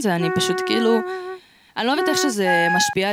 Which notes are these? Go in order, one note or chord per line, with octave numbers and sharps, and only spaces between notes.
F#4
F#4
G#5